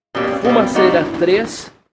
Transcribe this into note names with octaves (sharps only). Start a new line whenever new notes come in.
B2 G3 A#3 C#4
C4
B2 G3 A#3 B3
C4
G3 A#3 C#4 D#4 F#4
D4
E4